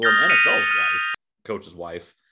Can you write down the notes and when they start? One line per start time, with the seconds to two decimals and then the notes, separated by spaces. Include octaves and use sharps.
0.02 D#6 F6 G6 A6 A#6 G7
0.29 F6 F#6 B6 C#7 D#7 F7
0.71 F6